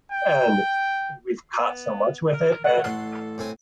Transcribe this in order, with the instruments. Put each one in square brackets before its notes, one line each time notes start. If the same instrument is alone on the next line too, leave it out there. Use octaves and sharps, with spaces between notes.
[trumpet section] G5
[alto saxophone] B3
A#4
[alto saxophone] A3 [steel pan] F#5
[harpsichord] A1 C6 [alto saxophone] A4
[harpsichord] A2 C4 G#5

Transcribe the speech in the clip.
and we've caught so much with it. And